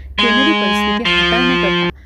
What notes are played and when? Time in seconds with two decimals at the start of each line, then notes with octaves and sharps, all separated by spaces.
0.19 G#3
1.05 F3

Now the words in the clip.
केनेडी परिस्थिती हाताळण्याकरता